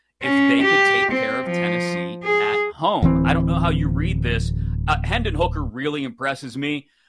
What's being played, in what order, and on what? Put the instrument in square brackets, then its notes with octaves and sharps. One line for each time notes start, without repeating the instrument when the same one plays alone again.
[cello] C#4
G4
C4
F3
G#4
[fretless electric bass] D1 E3 C4